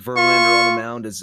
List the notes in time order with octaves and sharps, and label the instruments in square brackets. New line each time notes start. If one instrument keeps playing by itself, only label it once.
[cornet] F4 [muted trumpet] C#6